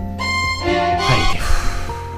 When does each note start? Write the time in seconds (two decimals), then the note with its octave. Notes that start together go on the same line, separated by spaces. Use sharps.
0.21 C6
0.63 D4 F4 F#4
0.97 G4 F#5 C6 C#6 D#6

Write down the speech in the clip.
はいで